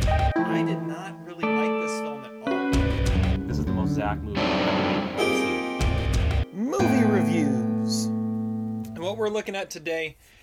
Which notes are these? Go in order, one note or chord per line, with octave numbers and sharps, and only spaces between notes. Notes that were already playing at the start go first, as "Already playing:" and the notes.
D#5 G5
F3 A3 E4
E3
A3 A4 D5
C#4 F#4 B4
F#2
C2
D2
F#2
D3
D#2
F#3 G3 A3 C4 D4 D#4
A#3 C4 D#4 F4 G4 G#4
A2 B3 G5 G#5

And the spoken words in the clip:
I did not really like this film at all. This is the most Zach movie ever made. You got to see it. Movie reviews. And what we're looking at today